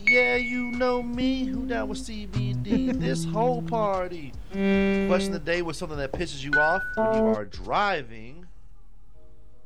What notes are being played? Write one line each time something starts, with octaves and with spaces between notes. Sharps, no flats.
C#7
C4
B2
C4
E3
G3
F#6
A3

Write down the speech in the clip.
Yeah, you know me. Who down with CBD? this whole party. Question of the day was something that pisses you off when you are driving.